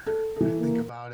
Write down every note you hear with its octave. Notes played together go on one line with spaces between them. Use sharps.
A4
E3 A4
A#3